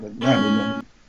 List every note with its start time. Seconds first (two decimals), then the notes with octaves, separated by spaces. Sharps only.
0.22 C#4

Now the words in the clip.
Né,